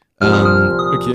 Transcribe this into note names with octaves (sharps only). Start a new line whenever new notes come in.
C2 A#2 F3 C4 F6
D#6
F6
D#6